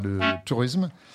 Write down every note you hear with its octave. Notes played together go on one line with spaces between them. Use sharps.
A3 C#4